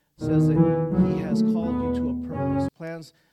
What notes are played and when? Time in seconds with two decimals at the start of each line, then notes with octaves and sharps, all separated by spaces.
0.21 E2 B2 D#3
0.56 E3
0.92 D#2 C#3 F#3
1.27 A3
1.62 E2 B2 B3
2.32 F#2 C#3 C#4